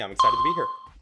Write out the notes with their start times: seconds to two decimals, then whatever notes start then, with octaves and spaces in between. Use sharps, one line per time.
0.19 C6